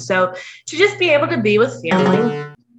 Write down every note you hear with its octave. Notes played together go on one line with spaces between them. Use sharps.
F#3
C#3
F#3
D3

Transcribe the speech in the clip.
So to just be able to be with family,